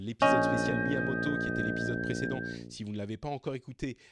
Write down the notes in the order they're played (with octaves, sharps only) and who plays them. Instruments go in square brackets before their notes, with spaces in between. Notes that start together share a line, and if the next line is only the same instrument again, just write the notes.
[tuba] A#1 [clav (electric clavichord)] C#4 [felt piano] D#5 [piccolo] G6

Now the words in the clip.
l'épisode spécial Miyamoto, qui était l'épisode précédent. Si vous ne l'avez pas encore écouté,